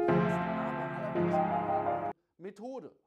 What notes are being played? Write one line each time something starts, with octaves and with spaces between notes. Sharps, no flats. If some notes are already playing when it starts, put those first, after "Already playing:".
Already playing: F4 G#4
D2 C3 F3 C4
G#2 F3 G#3 F4 G#4
D#5 G5
F5 G#5
D#5 G5
D5 F5